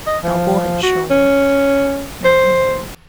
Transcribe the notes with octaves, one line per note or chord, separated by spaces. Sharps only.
D#5
F3
F#4
C#4
C5